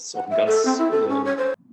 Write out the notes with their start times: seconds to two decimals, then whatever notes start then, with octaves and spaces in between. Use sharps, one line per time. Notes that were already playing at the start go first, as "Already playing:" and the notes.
0.15 F#5
0.30 E5
0.46 A4
0.65 C4
0.78 E4
0.91 A4
1.09 C#4
1.25 C#5
1.38 C5